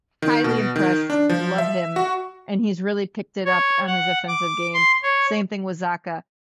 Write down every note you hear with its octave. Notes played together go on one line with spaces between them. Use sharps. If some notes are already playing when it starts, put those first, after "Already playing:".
D#3
B2
D#3
D4
F3
E5
F#4
C#5
F#5
D6
C6
C#5